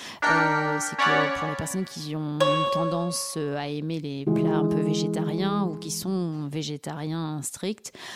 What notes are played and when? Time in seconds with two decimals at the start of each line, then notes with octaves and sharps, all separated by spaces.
0.22 D4 A#4 G5 B6 C#7
0.98 C#4 C#5 D5 F#5 B5
2.40 C#5
4.26 E3 G#3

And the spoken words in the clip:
Euh, c'est que pour les personnes qui ont une tendance à aimer les plats un peu végétariens ou qui sont végétariens stricts,